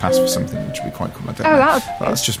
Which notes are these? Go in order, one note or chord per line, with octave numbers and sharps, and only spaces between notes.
F3 C4 D#4 C5
D5
D#5
F5
A5
G5
F5
D5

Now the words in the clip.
pass for something, which would be quite cool. I don't Oh, know. that would be That's just